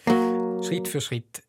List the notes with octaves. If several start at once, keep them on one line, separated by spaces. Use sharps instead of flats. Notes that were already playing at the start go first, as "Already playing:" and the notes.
F#3 A#3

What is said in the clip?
Schritt für Schritt.